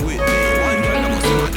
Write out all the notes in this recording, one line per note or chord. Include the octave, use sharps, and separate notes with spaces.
C#5 D#5
F4
C#4
D3 A#4 B4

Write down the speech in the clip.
with me. One girl, I must see, man,